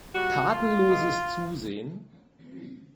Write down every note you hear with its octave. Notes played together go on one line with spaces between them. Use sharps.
A#2 G3 F#4
F4
B2 G#3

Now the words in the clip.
tatenloses Zusehen